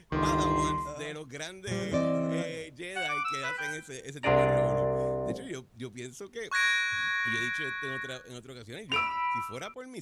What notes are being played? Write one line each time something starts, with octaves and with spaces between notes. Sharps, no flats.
G1 C#2 D#3 C6 D6
A#2 G3
E3 C4 D5 D#5
F#5
D6
E6
B4
G5
C2 C3 D4 G#4 D5 A#5
C#6 F#6 G#6 A#6 D7
B5 E6 D7 F7